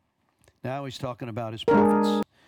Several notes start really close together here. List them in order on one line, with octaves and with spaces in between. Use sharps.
A#4 D4 G#3 G#4